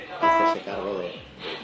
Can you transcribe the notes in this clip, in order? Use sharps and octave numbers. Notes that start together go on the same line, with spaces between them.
E4